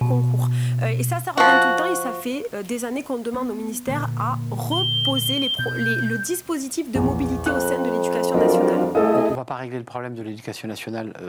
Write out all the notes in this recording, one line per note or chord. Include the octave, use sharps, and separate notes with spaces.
B2
F3 F#4
B3
A#2 D3 A#3
G7
B2 G6
A#1 E2
F2 F#6
F#3 D4 F4 A#4 D#5
A3 E4 G#4 A4 D#5 F5